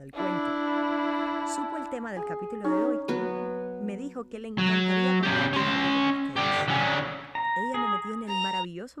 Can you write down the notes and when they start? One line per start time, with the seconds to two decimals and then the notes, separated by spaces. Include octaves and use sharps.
0.14 D4 E4
2.17 G#4
2.64 C#4 D#4
3.08 F#3 B3 B4
4.58 F#3
5.23 C#3 G4
5.53 C#4 C6
6.36 D3 G4
6.68 D3 C#4
7.35 A#5
7.74 G#4
8.28 A#5